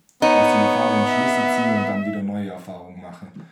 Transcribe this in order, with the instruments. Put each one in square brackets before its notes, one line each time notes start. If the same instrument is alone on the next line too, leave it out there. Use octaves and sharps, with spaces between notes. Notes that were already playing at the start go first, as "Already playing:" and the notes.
[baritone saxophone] B3 [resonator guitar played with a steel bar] D#4 [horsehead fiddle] C#5
[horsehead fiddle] E5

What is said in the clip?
aus den Erfahrungen Schlüsse ziehe und dann wieder neue Erfahrungen mache.